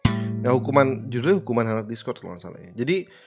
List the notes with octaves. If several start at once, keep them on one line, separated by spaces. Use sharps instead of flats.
A2 G3